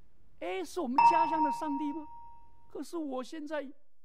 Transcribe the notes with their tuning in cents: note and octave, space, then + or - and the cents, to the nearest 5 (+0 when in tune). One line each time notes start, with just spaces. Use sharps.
A#5 +5